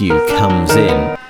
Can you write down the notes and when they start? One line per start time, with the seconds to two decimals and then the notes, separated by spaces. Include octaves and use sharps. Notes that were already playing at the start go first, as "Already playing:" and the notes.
0.10 B3 A#4
0.30 D4
0.50 F#3
0.69 D#3 A#4
0.89 B3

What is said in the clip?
You comes in.